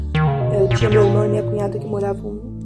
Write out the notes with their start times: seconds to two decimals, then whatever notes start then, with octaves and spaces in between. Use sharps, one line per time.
0.15 D#3
0.27 C#3
0.41 B2
0.71 A#2
0.81 A#2
0.92 A#2
1.57 B2
1.63 A#2
1.78 C#3